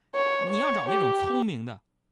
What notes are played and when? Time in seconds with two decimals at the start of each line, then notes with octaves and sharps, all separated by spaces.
0.15 C#5
0.50 C#5
0.89 G4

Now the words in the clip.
你要找那种聪明的，